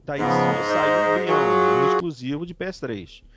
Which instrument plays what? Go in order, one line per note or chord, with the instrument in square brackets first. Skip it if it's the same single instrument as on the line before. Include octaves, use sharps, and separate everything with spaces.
[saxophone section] G#2 [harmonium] C#3 F3 B3
[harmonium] D#4 C5 D#5
[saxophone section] F#3 [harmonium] F4 F#4 G#4